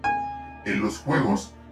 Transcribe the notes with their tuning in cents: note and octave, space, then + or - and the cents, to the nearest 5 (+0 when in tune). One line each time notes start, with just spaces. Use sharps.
G#5 -20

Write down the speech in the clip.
En los juegos